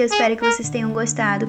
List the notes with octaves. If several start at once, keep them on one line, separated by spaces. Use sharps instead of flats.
G#4
A#4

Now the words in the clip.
Eu espero que vocês tenham gostado.